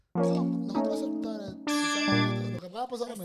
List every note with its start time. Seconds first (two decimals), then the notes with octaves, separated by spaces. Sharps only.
0.15 F3 A#3 C#4
0.75 A3 C#4 D#4
1.67 D4 D6 G#6
2.08 A#2 G3